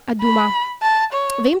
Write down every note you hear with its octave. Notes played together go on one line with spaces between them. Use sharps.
B5
A5
C#5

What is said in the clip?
אדומה. ואם